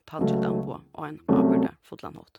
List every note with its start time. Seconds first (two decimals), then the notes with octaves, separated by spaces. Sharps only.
0.19 C#2 C#3 F#3 A3
1.28 C2 C3 F#3 A3 C#4